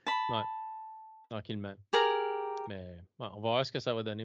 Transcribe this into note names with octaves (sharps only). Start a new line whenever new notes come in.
A5 B5
G4 G#4 A#4 A#5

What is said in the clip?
Ouais, tranquillement. Mais on va voir ce que ça va donner.